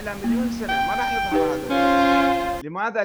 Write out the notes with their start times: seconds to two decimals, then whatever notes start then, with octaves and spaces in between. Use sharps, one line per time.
0.24 A#3
0.69 G5
1.32 D#4 G4 B4
1.70 C#4 F4 C5